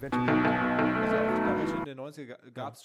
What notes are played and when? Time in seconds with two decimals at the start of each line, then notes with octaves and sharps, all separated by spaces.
0.12 B2
0.28 B1
0.45 B1
0.61 B2
0.79 B1
0.95 A3
1.11 A3
1.28 F#3
1.44 G2
1.61 E3